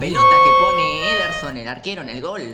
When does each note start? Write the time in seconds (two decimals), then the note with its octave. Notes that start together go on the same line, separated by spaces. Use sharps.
0.14 C5 C#6
1.00 D#5